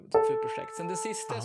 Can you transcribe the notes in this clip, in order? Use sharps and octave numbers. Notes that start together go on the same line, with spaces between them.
A4